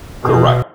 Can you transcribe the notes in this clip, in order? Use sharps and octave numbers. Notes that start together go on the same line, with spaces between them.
B2